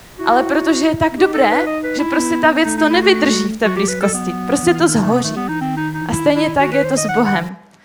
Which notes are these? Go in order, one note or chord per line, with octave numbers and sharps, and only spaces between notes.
E4 F#4
D#4 G4
A4
B4
D#5
B4
E4
B3
A3 D#4
D#4
E4
F#4
F#3 F#4
G4
B4
A4
B3
E3
D#3
A3
C3 B3
D#3 A3
G3 B3
E3 D#4
D#3 C4
D#4
D#4
E3
D#3 E4
E4
F#4
B4
C5
D#5
F#5
F#5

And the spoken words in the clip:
ale protože je tak dobré, že prostě ta věc to nevydrží v té blízkosti. Prostě to zhoří. A stejně tak je to s Bohem.